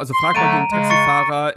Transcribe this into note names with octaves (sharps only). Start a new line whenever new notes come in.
C6
D3 F#3 A3 A#5 D7 D#7
C#3 G#3
C#6 A6 C#7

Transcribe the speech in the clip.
also frag mal den Taxifahrer